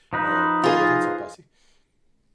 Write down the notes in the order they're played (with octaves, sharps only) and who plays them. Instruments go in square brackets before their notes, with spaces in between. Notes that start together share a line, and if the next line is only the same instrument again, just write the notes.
[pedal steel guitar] F3 D#4 B4
[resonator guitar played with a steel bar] F4 G#4